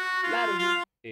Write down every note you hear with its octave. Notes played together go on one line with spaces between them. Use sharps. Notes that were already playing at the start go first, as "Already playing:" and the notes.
Already playing: F#4
F4
F4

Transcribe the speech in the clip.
largo,